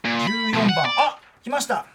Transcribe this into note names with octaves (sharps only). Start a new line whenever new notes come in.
A#2
B5
B2 F3
F#5
D5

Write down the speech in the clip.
14番。あ来ました。